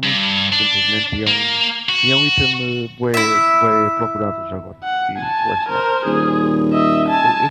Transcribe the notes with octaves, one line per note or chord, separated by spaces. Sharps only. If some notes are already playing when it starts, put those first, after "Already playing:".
G2
D4
A#3
F#4
E4 E5
F#5
G#5 A5
A#4 C5
D#1 G#4
D#5 E5
G#5 A5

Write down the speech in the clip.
muitos, simplesmente, e é um, e é um item bué, bué procurado já agora e colecionado. Eu, eu